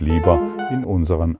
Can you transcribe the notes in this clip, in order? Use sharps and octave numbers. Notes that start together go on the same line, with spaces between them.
A4
F4
G#3
F#5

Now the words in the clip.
lieber in unseren